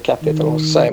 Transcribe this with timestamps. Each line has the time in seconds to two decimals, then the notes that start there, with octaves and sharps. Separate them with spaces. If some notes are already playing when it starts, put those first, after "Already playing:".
0.23 D#3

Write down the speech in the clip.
cap hit eller vad man ska säga.